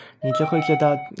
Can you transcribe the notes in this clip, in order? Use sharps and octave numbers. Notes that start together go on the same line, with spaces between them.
D#5
E6
G5
F#5